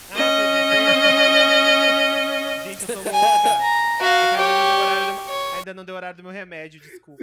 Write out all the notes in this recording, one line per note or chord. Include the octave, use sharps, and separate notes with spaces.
C#4 D#5
G#5
A#5
F#4 F5
G4 C#5
C#5